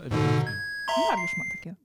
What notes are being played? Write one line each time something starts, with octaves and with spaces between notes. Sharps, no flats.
G#2 B2 D3
G#6
E5 A#5 C6
C7